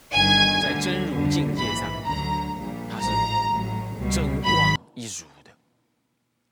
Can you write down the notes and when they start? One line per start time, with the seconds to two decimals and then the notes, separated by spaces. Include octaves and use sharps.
0.13 G1 G2 D#3 G#5
0.61 D2 D3 G3
1.09 F2 D3 G3
1.57 A#1 G#2 E3 B5
2.04 D2 D3 F#3 A#5
2.53 A#1 A#2 G3
3.00 A1 G#2 F3 A#5
3.48 A1 A2 F#3
3.97 C#2 B2 G3
4.44 G#1 G#2 D#3 F#3 B5